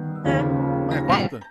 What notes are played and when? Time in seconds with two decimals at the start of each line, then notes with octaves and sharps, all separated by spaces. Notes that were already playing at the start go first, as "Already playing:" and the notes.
Already playing: D#3 G3 B3
0.24 D#2 C#3 F3
1.08 A#2 G3 B3